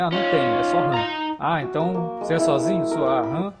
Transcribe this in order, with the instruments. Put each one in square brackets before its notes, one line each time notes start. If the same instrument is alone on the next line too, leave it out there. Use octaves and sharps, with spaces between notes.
[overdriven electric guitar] C#4 D#4 [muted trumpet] F4
[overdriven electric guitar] D#4 A#5
[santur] F#4
A#4
A#3
G#3
E4
E4
A#4
G5
B5